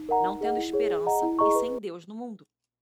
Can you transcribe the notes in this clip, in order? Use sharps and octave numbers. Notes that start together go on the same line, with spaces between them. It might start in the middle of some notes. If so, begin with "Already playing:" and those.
Already playing: D#4
A#4 D#5 F#5 A#5
D#4
G#4 D#5 F#5
E4
G#4 C#5
G#4
D#5 F#5 A#5
E4
G#4 D#5 A#5 C#6
B4